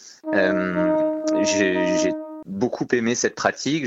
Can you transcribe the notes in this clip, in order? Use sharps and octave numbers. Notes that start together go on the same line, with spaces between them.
D#4
D#4
D#4
D#4